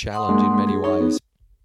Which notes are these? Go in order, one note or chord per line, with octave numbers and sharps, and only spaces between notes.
F#5 C6 D#6
G#3 A#3 D4
G#4
D#4 G#4 C#5
B3